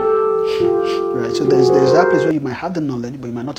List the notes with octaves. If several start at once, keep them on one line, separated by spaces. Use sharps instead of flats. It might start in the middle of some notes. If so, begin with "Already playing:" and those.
Already playing: G4 A4
F4 G4
F4 G4
F#4 G#4
F#4 G#4
A#4 C5
A#4 C5